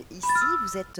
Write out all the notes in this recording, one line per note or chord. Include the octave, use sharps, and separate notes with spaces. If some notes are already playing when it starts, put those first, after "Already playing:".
B5
A6
F6
E6